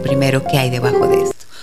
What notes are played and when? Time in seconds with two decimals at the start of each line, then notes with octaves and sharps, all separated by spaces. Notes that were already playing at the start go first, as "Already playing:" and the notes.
Already playing: F2 E3 G3 C5
0.08 C#5
0.46 F5
0.84 G#4
0.93 G4
1.01 F4
1.10 G4